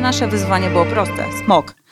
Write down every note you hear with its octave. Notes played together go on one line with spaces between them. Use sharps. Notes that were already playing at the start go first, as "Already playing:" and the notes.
Already playing: G2 E3 A3 D4
A#4
C5